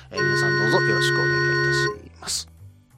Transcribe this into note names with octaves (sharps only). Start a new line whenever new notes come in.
C#3 F4 F#6 A#6